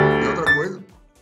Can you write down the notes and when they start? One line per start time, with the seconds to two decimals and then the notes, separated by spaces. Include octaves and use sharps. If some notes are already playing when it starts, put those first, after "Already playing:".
Already playing: D2 D3 G3 A6
0.47 A6